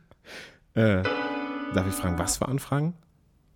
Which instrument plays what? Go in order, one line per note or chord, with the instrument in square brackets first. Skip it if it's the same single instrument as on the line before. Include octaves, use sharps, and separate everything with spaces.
[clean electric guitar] B3 C#4 D4 A4 B4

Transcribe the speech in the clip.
äh, darf ich fragen, was für Anfragen?